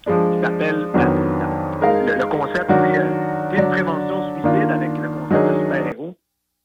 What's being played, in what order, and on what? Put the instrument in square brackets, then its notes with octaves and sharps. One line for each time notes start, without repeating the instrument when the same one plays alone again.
[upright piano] F3 G#3 D4
F2 D#3 F#3 B3 D4
G#3 D#4 A#4 F5
D#3 F#3 D4 F#4 D5
D3 F#3 D4
D#3 A#3 D4 F4
D#3 F#3 D4 G#4 D#5